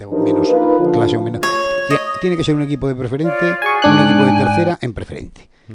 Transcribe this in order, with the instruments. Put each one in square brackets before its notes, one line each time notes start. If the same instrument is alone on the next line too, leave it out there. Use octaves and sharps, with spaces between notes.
[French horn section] E3 F3 D4 D#4 G4 A#4
A#3 D#4 F4 B4
D3 F3 F4
[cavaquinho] C#5
D#5
[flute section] F4 C#5 D5
[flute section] F#4 G#4 [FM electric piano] G#5 C#6
[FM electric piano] G#2 D4 F#6 [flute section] G5 G#5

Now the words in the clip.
menos clase o menos Ti- tiene que ser un equipo de preferente, un equipo de tercera en preferente.